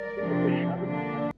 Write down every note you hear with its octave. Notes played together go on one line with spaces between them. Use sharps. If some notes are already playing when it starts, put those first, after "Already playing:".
Already playing: A#4 D5
C3 F3 D4
D3 F3 A#3 D4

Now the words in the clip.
Não tem corpo fechado nem nada.